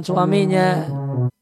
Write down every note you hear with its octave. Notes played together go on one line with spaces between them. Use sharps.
D#3
C#3
B2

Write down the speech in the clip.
suaminya